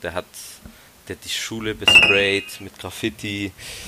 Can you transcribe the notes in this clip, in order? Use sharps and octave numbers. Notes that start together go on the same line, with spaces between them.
F7
E7
D#7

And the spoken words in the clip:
Der hat, der hat die Schule besprayt mit Graffiti.